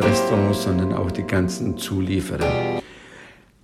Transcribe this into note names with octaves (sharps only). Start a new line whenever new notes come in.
F#3 A#3 C4 E4 G4 C5
E2 B2 G3 F4 G4 G#4